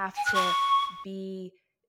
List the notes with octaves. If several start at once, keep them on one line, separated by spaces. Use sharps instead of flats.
G#5
F#6
C#6